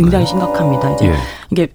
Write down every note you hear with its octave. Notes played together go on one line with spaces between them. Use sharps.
G2 C#4 D4 F4 B4 A#5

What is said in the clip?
굉장히 심각합니다. 이제 예. 이게